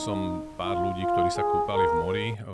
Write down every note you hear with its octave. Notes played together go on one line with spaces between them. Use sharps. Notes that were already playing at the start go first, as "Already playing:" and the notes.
Already playing: D#4
F4
F4
G#4
A#4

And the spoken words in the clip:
som pár ľudí, ktorí sa kúpali v mori,